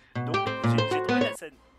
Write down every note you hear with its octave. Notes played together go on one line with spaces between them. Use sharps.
B2
G4
C4
A#2
C5
F#4
B3
C#5